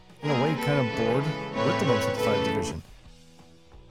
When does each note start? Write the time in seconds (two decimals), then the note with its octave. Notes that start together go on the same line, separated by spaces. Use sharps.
0.24 A#2 G3 C4 G#4 A#4
0.56 A4 B4
0.88 C#3 E3 G#3
1.20 A4 B4
1.52 A2 E3 A3 C4 B4 C#5
1.85 B4 C#5
2.17 C#3 E3 A3 A4 B4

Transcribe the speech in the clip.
in a way, kind of bored with the 155 division.